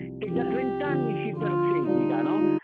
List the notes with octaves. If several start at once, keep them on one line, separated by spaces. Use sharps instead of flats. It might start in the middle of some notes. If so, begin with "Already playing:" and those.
Already playing: C2 C3 F3
C2 C3 F3 G4
D2 D3 F3
D2 D3 F3 F4
D3 G3 D4 D#4 F4
D3 G3 D4 F4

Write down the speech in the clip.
che da 30 anni ci perseguita, no?